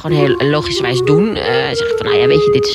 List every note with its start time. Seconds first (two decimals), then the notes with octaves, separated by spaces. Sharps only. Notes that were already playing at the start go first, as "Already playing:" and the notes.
0.08 F4
0.18 F#4
0.27 F4
0.75 G4
0.84 F#4
0.94 F#4
1.05 G#4
1.45 A#4
1.75 A#4
1.90 A4
2.05 G#4